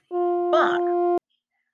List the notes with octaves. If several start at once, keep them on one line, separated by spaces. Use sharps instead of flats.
F4